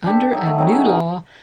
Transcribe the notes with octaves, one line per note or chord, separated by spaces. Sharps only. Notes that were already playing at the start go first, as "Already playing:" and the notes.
D4 G4 A4 C5
F#3 D#4 E5
A3
F#3 C4 D#4 F#4
G#4
B2 A#4 D#5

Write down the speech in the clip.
under a new law